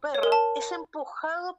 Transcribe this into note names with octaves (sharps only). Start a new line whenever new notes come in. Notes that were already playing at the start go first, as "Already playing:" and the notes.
C#5
A#4
A5